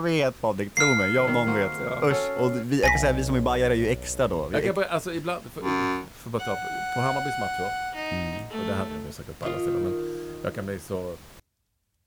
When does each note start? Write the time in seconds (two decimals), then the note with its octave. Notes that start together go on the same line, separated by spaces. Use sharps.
0.77 A#3 F6 C7
1.28 D#3
1.47 A#3 C4 F#4
2.10 C#4 F#4 A4
2.83 B1 G#5 A#6 B6
5.60 F#2
6.39 F#5
7.95 D#4
8.50 A3
9.43 D#3 F4